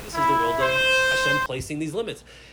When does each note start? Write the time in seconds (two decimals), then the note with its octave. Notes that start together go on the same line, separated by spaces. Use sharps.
0.14 E4
0.62 C5